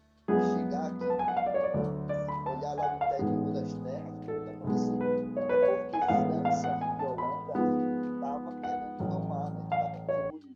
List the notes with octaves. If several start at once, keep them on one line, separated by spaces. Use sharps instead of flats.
F#2 F3 G#3 B3 G#4
B4
A5
G#5
F#5
F5
D5
C#5
D5
D2 D3 F#3 A3
D5
B5
A5
G#5
F#5
F5
A1 G#2 G#3 B3
A4
B1 B2 G#3 B3
B4
C#5
B4
C#5
G#5
F#5
A1 A2 G#3 B3 F5
F5
F#5
G#5
A5
B5
G#2 F3 G#3 B3
F#5
A1 A2 F#3
F5
C#5